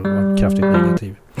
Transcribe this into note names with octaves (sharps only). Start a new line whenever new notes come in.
G3
G3
F3